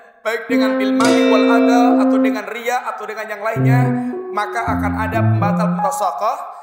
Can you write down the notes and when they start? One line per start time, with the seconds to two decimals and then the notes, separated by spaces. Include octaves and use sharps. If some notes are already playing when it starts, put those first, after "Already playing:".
0.50 C4
1.00 E4 A#4
3.56 C3
3.82 B3
4.13 F#4
4.68 F2
5.14 A2
5.41 F3
5.79 G#5